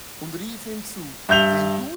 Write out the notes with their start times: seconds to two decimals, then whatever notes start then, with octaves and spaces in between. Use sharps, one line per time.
1.29 G2 E5 G6 F7 G7